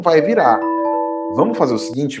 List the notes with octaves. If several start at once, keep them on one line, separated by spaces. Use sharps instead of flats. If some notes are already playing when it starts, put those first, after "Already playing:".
D5
B4
A6
E4
E4 B5
D5
A5
B4
E4
E4
D5
B4
E4